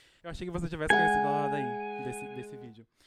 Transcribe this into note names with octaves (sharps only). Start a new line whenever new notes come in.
G#3 F#5 G#5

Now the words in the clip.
Eu achei que você tivesse conhecido ela daí, desse, desse vídeo.